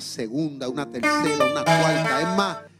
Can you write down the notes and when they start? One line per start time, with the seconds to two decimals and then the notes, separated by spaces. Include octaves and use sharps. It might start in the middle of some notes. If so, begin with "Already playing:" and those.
1.03 D4
1.26 A4
1.40 D5
1.66 D#3
2.04 A3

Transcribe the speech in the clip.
segunda, una tercera, una cuarta. Es más,